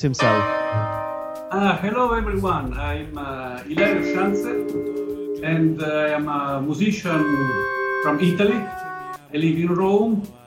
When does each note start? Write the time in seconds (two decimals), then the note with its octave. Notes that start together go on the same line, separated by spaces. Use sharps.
0.19 C4 D#4 D5 D#5
2.08 G1
2.20 G#1
2.33 G#2
2.49 A2
2.66 G1
2.80 E2
3.77 D4 F4 G#4 C7
7.10 G4 C5 C#6
8.49 F#4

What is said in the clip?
himself. Uh, hello everyone, I'm uh, Ilario Schanzer and uh, I am a musician from Italy. I live in Rome